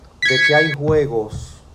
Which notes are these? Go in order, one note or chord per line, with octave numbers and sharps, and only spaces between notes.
G#6 B6 C#7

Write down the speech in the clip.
de que hay juegos,